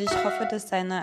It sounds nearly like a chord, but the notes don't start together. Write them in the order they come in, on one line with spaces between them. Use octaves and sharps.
E5 F#4 F5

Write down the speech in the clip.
ich hoffe, dass deine